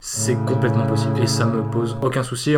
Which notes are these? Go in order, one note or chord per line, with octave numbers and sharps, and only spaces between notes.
A2 C#3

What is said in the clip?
c'est complètement possible. Et ça me pose aucun souci.